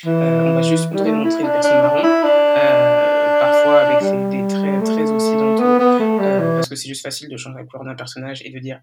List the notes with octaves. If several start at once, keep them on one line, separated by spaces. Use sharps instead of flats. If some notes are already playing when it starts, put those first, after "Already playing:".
E3
G3
A3
E4
D4
D4
D4
E4
D4
G3
A3
B3
B3
A3
G3
E3